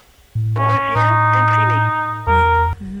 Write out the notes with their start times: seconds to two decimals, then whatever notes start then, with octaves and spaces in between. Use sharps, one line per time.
0.35 A2
0.57 C#4
0.95 A2 D#4
2.27 E2 A#4